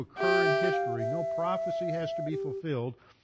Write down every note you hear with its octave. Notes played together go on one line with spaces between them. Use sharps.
G4 E5
E5
F5
E5
G4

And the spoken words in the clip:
occur in history. No prophecy has to be fulfilled